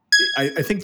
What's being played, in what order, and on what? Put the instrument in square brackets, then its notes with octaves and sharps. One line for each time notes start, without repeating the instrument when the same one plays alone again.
[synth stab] G#6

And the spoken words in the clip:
I, I think